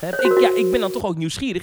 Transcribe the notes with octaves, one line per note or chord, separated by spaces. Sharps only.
C#5
C5
F#4
A#4
F#4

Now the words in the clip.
Hè? Ik, ja, ik ben dan toch ook nieuwsgierig.